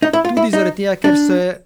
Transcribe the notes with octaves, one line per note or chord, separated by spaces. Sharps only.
D#4
E4
F4
E4
D#4
D4